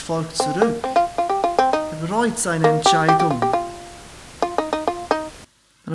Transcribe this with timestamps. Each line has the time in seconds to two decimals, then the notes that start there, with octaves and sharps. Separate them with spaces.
0.40 C4
0.62 A#3
0.84 C4
0.96 F4
1.18 F4
1.30 G4
1.44 F4
1.59 C4
1.73 D#4
2.64 A#3
2.86 G4
3.09 G4
3.20 G4
3.31 F4
3.42 G4
3.53 F4
4.42 F4
4.58 D#4
4.73 D#4
4.87 F4
5.11 D#4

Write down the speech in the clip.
Volk zurück. Er bereut seine Entscheidung. Und